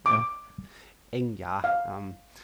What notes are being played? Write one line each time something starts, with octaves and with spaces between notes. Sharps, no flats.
D6
F5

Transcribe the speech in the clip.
Ja. Eng, ja. Ähm,